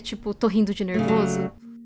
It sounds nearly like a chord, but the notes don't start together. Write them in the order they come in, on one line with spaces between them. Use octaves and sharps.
A3 C#3 G3 F#3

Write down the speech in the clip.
tipo, tô rindo de nervoso.